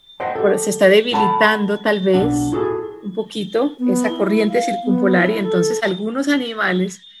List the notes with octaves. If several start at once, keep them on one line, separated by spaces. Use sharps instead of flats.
C5 D#5 F#5 G5
G4 A4
A4 F#5 A5 B5
B1 D4 F#5
E4 F#4 G#4 A4
B3
E4
F5
B3
E4
A4